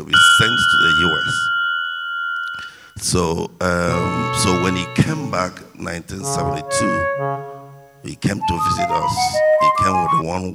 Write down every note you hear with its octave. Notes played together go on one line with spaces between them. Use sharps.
F6 F#6 F#7
B2 A4 C#5
C#3
C#5
C#3
A5
D#6
F5
A#5
B5
F#5
D#5
C6
D6
G#5
C#6